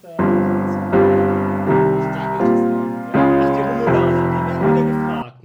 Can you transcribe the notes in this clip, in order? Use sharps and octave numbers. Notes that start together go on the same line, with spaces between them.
G1 G2 F3 C4
G1 G2 G3 C4 F4
C2 C3 D#3 G3
A#2 G3 C4 F4
C#2 C#3 G#3 C#4 F4
F1 F2 C3 F3
D#2 D#3 G3